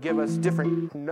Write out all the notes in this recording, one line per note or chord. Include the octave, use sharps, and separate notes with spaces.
A3 E4
E3
E3
E4 F4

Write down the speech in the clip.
give us different,